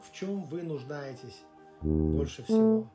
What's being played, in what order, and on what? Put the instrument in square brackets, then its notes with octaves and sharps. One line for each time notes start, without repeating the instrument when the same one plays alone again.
[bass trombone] D#2
A3